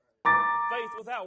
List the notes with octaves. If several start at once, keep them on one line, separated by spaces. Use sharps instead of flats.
A#5 D6 A6